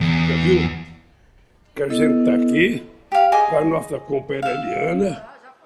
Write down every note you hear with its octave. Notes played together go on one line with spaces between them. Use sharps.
E2
B3 E4 A4 D#5
G4 F5
G#4 D#5 G#5 D6
E5 F5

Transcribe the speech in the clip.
Você já viu? Que a gente está aqui com a nossa companheira Eliana,